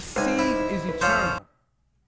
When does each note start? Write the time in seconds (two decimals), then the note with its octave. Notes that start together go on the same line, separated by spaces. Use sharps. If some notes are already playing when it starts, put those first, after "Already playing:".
0.16 C#2 D#4 C5 G#5
0.39 E4
0.89 B4
1.01 F2 F3 C#4 C5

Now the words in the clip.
seed is eternal.